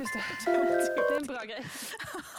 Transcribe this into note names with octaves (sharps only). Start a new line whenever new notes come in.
C6 A6 C7
F4 G4 E5 F5 F6 B6
C5 D#5 G6
B4 D5 C6 C#6 G6